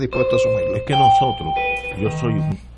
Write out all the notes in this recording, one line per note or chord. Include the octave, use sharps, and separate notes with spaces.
C5
G5
B4
D#3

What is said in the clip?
dispuestos a asumirlo. Es que nosotros, yo soy un